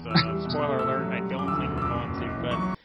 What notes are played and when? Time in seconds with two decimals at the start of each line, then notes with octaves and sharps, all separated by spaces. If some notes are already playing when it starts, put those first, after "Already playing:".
Already playing: E2
0.10 E3 E6
0.27 G3
0.45 B2
0.62 A3
0.78 A1 E6
0.96 F#3
1.13 G3
1.30 F#2
1.39 D6
1.48 D2 E6
1.65 E1
1.78 E6
1.82 F#1 D6
2.00 F#1
2.17 B1
2.35 E3
2.51 F#3 C#6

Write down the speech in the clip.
Uh, spoiler alert: I don't think we're going to, but